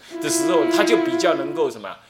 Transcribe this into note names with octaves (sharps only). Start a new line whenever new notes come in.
E4 F4